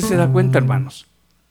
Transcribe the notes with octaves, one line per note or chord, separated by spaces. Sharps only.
A3
C3
C3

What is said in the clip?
se da cuenta, hermanos.